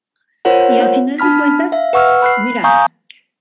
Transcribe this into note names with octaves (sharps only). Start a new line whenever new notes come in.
F4 A#4 C5 C#5 F#5
D4 A5 B5 F6 B6
E5 F5
B4 F#5 C#6 E6 F6
B5 F#6 C7
F5 G#5 A#5 C#6 D#6 G6